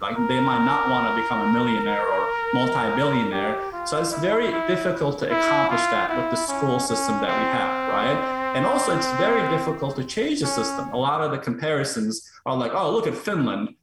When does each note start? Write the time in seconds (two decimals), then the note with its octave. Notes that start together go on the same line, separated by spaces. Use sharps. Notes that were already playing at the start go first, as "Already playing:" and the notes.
0.17 A#4
3.32 G4
3.72 F4
4.11 E4
4.51 E4
5.30 E4
5.70 F4
6.09 E4
6.48 C#4
6.88 C#4
7.27 C4
10.43 C#4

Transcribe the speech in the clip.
Like they might not want to become a millionaire or multi-billionaire. So it's very difficult to accomplish that with the school system that we have, right? And also, it's very difficult to change the system. A lot of the comparisons are like, oh, look at Finland.